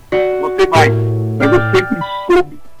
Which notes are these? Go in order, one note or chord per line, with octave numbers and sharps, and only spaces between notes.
F#4 D5 F#5
A2 G4 A#4
D5 G5 F6
B5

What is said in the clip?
você vai. Mas eu sempre soube